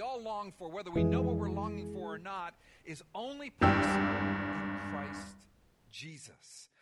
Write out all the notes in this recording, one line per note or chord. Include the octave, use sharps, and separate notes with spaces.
F2 E3 F3 G#3 G#4
G#1 E2 G2 G5 E6